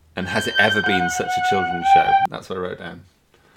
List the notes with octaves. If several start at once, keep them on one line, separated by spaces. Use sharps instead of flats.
G6
F#5
F#5
G5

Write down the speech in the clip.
And has it ever been such a children's show? That's what I wrote down.